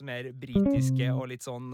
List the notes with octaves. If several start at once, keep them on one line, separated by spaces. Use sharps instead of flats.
G3
C#4
C3